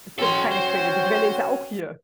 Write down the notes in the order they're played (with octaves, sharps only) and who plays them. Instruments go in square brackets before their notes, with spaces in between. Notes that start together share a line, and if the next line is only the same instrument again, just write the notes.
[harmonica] C#4 F#4 [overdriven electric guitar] A4 C6 [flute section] C#5 F#5 G5
[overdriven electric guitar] C5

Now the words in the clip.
Es gibt keine Quelle. Die Quelle ist ja auch hier.